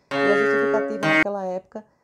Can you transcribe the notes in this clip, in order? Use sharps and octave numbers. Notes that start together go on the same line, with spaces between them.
C#3
D#3